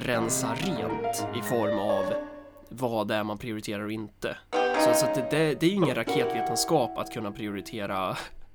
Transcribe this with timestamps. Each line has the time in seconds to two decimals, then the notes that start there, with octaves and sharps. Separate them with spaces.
0.14 A1
0.28 C3
0.46 A#5
0.62 C2
0.76 A2
0.89 A#4
1.04 F5
1.18 G#2
1.46 A#6
1.62 D5
1.89 C#5
2.03 D4
4.53 B3 F4 G4
4.74 C#3 G#3 D#4
6.07 E4 F#4 G4 A#4 F#5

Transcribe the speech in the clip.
rensa rent i form av vad det är man prioriterar och inte. Så, så det, det, det är ju ingen raketvetenskap att kunna prioritera